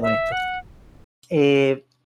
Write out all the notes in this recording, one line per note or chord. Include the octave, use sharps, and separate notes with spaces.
E5
F#5